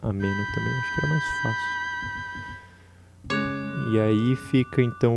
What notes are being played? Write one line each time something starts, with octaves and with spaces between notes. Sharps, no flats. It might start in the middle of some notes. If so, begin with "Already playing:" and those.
B5 G6
C#3 G#3 C#5 D6 F#6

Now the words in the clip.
ameno também, acho que era mais fácil. E aí fica então